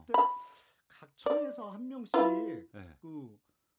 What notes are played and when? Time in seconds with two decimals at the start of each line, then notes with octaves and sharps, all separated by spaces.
0.14 B5
1.26 D5
2.14 E4 F4 B4